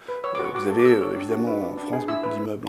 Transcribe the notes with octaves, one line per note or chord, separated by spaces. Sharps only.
B4
C#5 E6
F#4 D6
C#6
F#4 D6
A4
D6
A4 E6
C#5
D4
F#4
B4
D4
D4
G#4
E4 E6
B4